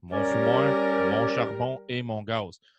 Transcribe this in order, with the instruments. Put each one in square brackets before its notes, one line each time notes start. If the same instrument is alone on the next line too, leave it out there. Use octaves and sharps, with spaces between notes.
[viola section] G3 A#4 [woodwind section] C#4 D5